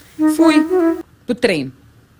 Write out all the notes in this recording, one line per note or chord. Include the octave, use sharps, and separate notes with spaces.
D#4
E4
D#4
F#4
E4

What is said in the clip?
Fui pro treino.